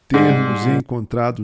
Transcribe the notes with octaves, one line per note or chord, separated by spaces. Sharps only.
G#2 G3
A#2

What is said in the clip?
termos encontrado